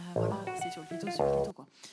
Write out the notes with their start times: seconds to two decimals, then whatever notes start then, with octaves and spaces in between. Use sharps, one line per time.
0.16 A1
0.32 G3
0.47 F#4
0.61 F#5
0.91 E4
1.07 F4
1.19 C#2